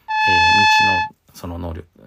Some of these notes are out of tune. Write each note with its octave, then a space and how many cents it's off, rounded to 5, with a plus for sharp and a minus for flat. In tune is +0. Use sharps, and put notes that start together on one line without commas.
A5 -30